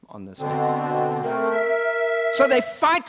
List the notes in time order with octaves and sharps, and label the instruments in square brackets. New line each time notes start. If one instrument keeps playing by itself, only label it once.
[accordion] B2 D3 C4
[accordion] A3 C4 [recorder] A#4
[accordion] E5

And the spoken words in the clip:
on this matter. So they fight